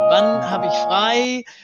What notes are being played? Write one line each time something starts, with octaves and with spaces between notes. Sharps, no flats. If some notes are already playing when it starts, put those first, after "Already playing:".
Already playing: A#2 G#3 A#4 D#5
C#5 F5
A#2 G#3